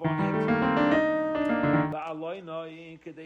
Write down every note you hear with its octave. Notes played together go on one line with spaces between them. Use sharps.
D#3
G3
A3
A#3
C4
D4
D#4
D4
A#3
D3
D#3